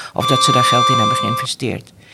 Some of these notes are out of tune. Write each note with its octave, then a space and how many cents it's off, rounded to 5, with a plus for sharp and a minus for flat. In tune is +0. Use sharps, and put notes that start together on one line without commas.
C5 +0 D6 +0